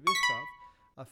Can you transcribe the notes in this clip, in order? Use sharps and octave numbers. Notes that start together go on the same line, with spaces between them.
C#6
B6
B5